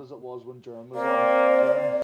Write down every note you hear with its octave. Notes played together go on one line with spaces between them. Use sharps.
A#3 C4 D5